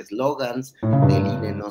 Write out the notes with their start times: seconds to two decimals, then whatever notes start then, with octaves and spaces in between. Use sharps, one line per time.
0.83 A2
0.93 C#3
1.02 G2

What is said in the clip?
eslogans, del INE no